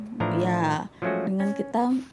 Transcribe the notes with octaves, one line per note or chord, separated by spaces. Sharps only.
A2 E3 F3 D4 A#5
F3 F#3 G#3 A3 C#4 F#4
C#4